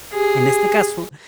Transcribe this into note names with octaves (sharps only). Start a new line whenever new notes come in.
G4 G#4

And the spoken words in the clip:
En este caso,